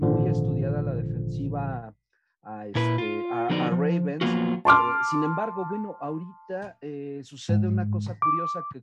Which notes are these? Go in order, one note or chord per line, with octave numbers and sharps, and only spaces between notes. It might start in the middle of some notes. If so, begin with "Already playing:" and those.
G#1 A#2 D3 F3
A#2 E4 B4
F4
D3 F3 B3 D#4 F#4 D5
F3
F3 F#3 A#3 B3 F4 F#4
A5 C6 D6 F6
G#2
D6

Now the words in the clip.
muy estudiada la defensiva a, este, Ravens. Eh, sin embargo, bueno, ahorita eh, sucede una cosa curiosa que